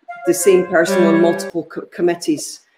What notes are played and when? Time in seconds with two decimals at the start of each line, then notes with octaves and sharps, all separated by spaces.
0.09 F5
0.24 C#5
0.40 C5
0.87 G3 C#5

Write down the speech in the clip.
the same person on multiple co- committees